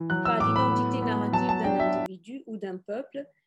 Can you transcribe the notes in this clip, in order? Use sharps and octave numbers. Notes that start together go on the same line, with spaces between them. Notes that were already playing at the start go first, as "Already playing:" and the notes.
Already playing: E3
F#3 F#6
E6
A2 D6
B5
B3
B3
F#3 A5
A5
D4 G5
E5